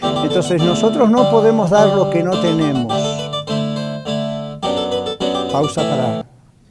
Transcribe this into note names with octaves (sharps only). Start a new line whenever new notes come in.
E2 D3 A3 G4
G4
A4
F#5
E2 D3 A3 D5
D3 G3 D4
D3 G3 D4
D3 A3 D4 C5
A4
G4
F#4
D3 A3 D4 G4
A4
B4
D5
D3 A3 E4 C5
C5
D3 A3 E4
F#2 F#3 B3 D4 G4
A4
B4
A4
F#2 F#3 B3 D4 F#4
G4
B4
D5
A2 E3 A3 E5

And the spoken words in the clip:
Entonces, nosotros no podemos dar lo que no tenemos. Pausa para